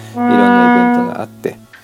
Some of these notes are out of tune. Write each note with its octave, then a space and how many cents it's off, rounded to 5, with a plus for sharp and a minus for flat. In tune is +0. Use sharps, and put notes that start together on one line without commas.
B3 -35